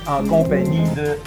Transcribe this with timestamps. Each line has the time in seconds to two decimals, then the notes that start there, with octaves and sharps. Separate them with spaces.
0.19 G#3 C#4
0.39 C4
0.49 F#3
0.59 A3
0.78 G#3